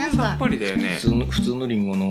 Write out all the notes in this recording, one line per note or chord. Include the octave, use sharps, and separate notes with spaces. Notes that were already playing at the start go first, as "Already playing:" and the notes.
D2 D3 A#3 D4
A3 C4
A#3 D4
C2 C3 A3 C4
G3 A#3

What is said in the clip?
れもさっぱりだよね普。通の、普通のリンゴの。